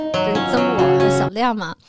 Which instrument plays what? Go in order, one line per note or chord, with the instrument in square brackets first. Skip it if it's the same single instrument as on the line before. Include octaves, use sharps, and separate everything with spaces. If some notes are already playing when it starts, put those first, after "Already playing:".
Already playing: [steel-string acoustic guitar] D#4
[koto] F#3
[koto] C#4 [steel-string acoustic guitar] F4
[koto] F#3
[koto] C#3 [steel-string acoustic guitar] F#4
[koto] C#4 [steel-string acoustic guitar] F#4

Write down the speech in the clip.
就是曾我和小亮嘛，